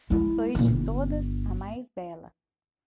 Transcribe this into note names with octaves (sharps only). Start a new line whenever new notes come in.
G#3 E4
A#2 E3
G1